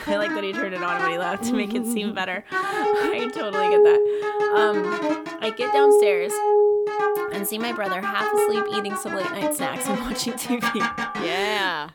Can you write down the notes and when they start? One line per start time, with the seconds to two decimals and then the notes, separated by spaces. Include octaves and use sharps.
0.06 D4
0.21 E4
0.29 D#4
0.53 E4
0.75 F4
0.88 G4
0.99 F#4
1.22 G4
2.52 F#4
2.62 G4
2.72 G#4
2.84 A4
3.01 A4
3.18 A4
3.35 A4
3.53 G#4
4.22 G#4
4.40 G#4
4.57 E4
4.74 D#4
4.84 F4
4.92 E4
5.02 D4
5.09 D#4
5.26 E4
5.43 A4
5.60 G#4
6.30 G#4
6.87 G#4
6.99 G4
7.16 F4
7.33 E4
7.60 E4
7.68 F4
7.86 F#4
8.03 G4
8.20 G#4
8.37 A4
8.55 G4
8.72 G4
8.90 F#4
9.07 E4
9.20 F4
9.24 E4
9.41 D4
9.59 C4
9.76 B3
9.85 C4
9.94 B3
10.11 B3
10.28 B3
10.45 A#3
10.62 A3
10.80 A3
10.98 A3
11.15 G#3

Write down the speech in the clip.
I like that he turned it on when he left to make it seem better. I totally get that. Um, I get downstairs and see my brother half asleep eating some late night snacks and watching TV. Yeah.